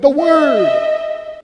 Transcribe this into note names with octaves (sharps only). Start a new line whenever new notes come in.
D#5 E5